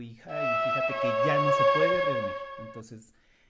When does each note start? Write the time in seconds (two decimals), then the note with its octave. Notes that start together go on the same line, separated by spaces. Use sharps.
0.32 E5
0.94 C#5